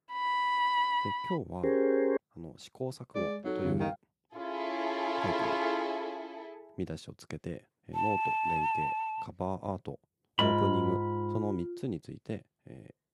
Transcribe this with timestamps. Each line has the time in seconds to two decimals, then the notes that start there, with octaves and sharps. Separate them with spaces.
0.12 B5
1.63 C#4 G4 G#4 A#4 C5
3.15 G#3 D5
3.44 F#3 D#4 A4
3.64 G2 D3
3.80 D#3 F5 G5
4.34 C#4 E4 F4 G#4 A4
7.95 A5
10.39 G#2 F4 B5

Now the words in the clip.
で今日はあの試行錯誤というタイトル見出しをつけてノート連携カバーアート オープニングその3つについて、えー、